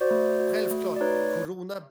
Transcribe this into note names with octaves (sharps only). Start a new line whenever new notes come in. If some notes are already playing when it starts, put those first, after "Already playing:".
Already playing: F#4 C5 D5
A3
F#4
A3
D5
D#4 B4 C#5